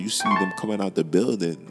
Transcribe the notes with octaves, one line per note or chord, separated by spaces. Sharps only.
G5
C#6
C6
A5